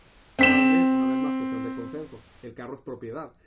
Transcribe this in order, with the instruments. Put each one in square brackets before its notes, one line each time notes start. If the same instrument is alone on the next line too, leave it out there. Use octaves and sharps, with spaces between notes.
[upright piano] C4 B6 E7